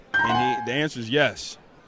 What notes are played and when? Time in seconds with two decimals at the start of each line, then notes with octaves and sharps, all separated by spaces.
0.14 G6
0.19 A#5
0.24 C6
0.29 F#5
0.35 G#5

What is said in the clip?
and he the answer is yes.